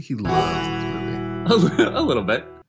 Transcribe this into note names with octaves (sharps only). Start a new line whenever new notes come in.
D#1 E3 F#4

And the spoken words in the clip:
He loves this movie. A a little bit.